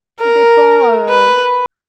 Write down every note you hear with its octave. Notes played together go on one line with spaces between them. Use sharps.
A#4
B4